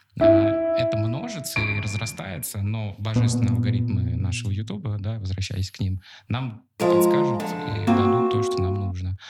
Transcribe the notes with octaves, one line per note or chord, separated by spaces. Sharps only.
E4
D7
A#2 B3
F3 G#3 A#5
D3
A#3 C4 F#4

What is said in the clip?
а, это множится и разрастается, но божественные алгоритмы нашего Ютуба, да, возвращаясь к ним, нам подскажут и дадут то, что нам нужно.